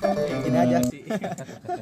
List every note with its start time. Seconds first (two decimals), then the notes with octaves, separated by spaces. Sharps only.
0.02 G3
0.16 D3
0.30 C3
0.44 B2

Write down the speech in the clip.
Eh, Gini gimana aja. sih?